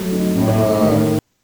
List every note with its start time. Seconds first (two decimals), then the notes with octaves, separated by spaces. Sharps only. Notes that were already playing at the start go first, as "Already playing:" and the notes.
Already playing: F#3 A3
0.12 D#4
0.35 A2 C#4
0.58 A3
0.70 A2
0.82 D#3